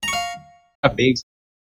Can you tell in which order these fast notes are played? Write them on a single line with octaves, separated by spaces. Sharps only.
A#5 C#6 F5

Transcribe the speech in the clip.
Parabéns